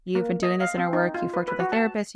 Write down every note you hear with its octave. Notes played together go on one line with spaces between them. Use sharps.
A#3
D#5
F5
C4
D#4
F4
B4
B4
F#4
A5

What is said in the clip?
You've been doing this inner work. You've worked with a therapist.